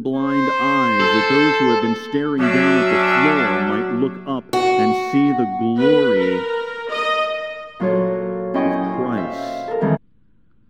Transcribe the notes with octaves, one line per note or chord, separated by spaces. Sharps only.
C5
A4
F#3 C#4 D4 E5
F#4
B4
A#4
D#5
A#2 F#3 F4 F#4 A4 C#5
C#4 E4 F4 D#5 G5 C#6
F4
C5 E5 F5
A4 A#4
F2 D#3 E3 G#3 C4